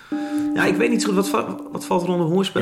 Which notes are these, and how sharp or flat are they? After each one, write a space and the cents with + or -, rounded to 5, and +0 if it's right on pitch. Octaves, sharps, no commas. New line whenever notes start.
D4 +20
D4 -20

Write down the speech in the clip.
Ja, ik weet niet zo goed. Wat, wat valt er onder hoorspel?